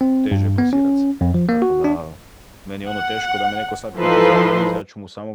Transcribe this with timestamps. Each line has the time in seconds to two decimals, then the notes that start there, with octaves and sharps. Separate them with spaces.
0.01 C4
0.31 G2
0.58 B3
0.73 C#4
1.21 F2
1.34 F3
1.49 A#3
1.62 F#4
1.84 D4
2.87 F#5
3.96 E3 F3 D#4 A4 B4 C6